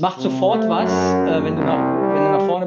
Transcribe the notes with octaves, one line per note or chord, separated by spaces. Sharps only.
C3
A3
F#2
F#1
C2
G3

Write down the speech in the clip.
macht sofort was, äh, wenn du nach wenn du nach vorne